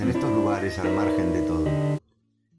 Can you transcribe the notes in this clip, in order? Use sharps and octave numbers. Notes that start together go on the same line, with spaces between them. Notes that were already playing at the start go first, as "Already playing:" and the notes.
F2 B3 C4
D4 E4 C5 D5
D#5
D#4 A#4 B4 C#5 D5 E5
D3 G4 D5 D#5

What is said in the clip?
en estos lugares al margen de todo.